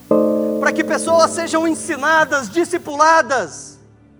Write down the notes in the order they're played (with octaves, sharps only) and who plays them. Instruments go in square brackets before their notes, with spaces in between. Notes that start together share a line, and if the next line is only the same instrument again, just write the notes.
[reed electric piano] A3 D#4 A4 C5 D5 D#5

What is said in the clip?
para que pessoas sejam ensinadas, discipuladas,